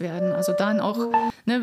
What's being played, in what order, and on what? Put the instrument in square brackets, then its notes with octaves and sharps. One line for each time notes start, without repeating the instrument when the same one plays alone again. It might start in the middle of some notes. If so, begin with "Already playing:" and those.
[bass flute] D5
A#3
[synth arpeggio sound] A5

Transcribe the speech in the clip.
werden. Also dann auch, ne,